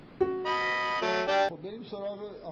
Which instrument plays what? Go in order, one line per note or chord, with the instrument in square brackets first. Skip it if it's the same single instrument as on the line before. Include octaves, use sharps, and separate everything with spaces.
[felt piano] F#4
[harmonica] D#5 B5
F#3 A3
D4 G4 G5